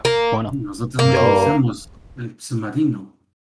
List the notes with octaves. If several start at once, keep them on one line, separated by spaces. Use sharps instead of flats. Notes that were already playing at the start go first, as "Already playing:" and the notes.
A#3
A#3